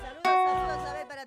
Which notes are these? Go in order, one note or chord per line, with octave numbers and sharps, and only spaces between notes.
F#4